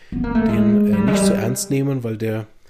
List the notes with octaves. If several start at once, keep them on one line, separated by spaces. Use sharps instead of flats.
B3
A#3
A3
G#3
G3
G#3
G3